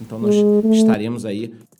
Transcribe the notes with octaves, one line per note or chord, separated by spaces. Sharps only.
G#3
A3